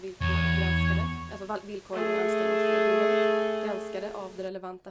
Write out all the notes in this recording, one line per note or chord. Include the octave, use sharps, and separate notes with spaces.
E2 C#5
A3 G#4